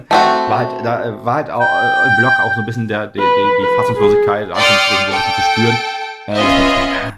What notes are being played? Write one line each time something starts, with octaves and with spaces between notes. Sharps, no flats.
A3 C4 F#4
G5
B4
B4
G#4
D5 G5 C6 D#6 F6 C#7
A4 G5
B3 C#4 F4 D#5 E5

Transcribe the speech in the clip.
war halt, da war halt auch äh, im Block auch so ein bisschen der, die, die, die Fassungslosigkeit, in Anführungsstrichen, so ein bisschen zu spüren, äh, dass man sich denkt,